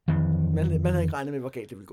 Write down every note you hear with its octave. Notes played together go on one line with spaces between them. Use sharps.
F2 D#3 E3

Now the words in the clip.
man, man havde ikke regnet med, hvor galt det ville gå.